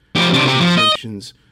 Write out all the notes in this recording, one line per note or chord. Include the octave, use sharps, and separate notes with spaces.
F3 G4
C3 D4
C3
F3
D#5